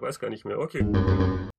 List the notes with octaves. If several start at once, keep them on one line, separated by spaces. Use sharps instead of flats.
G#2
F#2
F#2
F#2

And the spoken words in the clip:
Weiß gar nicht mehr. Okay, gut.